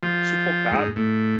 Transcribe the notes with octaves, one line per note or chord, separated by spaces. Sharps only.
F3
G#2
A2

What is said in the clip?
sufocado,